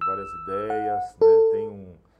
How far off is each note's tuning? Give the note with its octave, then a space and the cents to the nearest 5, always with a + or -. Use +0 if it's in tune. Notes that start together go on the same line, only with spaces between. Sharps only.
E6 +5
F#5 -25
A4 +25